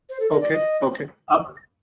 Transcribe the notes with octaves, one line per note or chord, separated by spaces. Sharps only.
C5
A4
A#4
D5
D#5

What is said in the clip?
ओके ओके अब